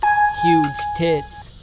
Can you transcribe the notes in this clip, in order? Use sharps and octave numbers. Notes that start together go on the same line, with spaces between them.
G#5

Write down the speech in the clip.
Huge tits.